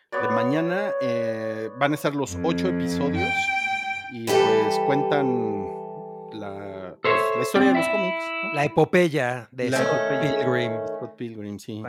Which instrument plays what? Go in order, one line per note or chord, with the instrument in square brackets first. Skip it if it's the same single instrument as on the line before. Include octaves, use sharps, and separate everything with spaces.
[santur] B3 C#5 D5
[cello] F2
G5
[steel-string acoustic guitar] E3 G3 G4 A4 B4
[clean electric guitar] A4 C5 C#5 E5
C4 D5
E4 E5
[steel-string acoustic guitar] D#3 A3 C#4